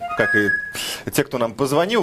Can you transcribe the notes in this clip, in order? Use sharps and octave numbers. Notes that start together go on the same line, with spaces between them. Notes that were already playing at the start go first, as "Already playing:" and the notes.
F5
D#6
G#6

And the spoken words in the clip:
как и те, кто нам позвонил.